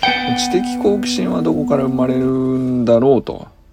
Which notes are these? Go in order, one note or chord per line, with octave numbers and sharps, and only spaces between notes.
B3 B4 F#5 G5